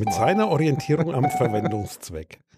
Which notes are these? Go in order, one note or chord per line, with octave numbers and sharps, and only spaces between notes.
G5
F#5